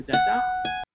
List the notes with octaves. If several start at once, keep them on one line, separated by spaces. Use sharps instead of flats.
F#5
G#5